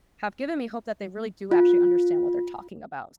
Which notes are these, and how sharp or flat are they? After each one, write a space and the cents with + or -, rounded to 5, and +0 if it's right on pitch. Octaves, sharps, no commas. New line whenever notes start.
F4 +15